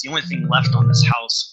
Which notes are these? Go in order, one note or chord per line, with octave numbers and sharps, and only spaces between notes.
F3
D#3
C3
A#2
C3
A#2
D3
D#3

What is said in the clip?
The only thing left on this house